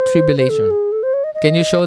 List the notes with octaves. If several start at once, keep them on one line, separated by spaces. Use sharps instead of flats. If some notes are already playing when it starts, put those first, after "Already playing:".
Already playing: C5
C5
A4
G#4
A4
C5
C#5
D#5
D#5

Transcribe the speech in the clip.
tribulation. Can you show